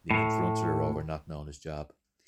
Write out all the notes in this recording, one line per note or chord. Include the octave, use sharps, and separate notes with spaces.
A2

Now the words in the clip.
And he confronted her over not knowing his job.